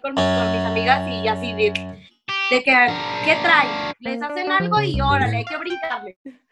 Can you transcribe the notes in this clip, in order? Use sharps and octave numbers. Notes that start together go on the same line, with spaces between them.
F#2 C#4
G4
D4 A#4
A#3
D4
D4
F3
C#3
C2
G2
A2
F5
G5
F#5